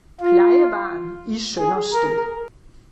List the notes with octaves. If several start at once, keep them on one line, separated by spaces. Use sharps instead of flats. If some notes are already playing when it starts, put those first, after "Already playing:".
F4
G#4
A#4